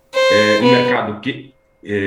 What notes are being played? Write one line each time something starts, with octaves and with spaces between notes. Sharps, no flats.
C5
B3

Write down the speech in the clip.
eh, um mercado que